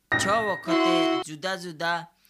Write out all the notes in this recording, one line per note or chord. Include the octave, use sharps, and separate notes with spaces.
A#6
E4 F#4 C6